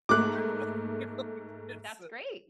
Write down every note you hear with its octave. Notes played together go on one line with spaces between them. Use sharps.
G#2 A3 A#3 D6 F#6